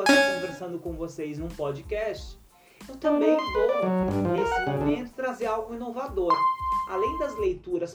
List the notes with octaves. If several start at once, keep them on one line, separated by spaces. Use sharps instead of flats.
C#4 G#5
D4
D#4
C6
B4
D5
F#3
G2
F3
A#4
F#5
C#3
D3
C6